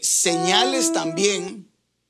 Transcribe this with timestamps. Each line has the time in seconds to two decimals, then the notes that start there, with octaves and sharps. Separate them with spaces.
0.26 F#4
0.72 E4
1.18 G4